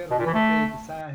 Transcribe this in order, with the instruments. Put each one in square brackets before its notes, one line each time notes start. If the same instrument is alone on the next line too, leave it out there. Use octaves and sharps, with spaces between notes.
[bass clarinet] B2
A#2
E3
A3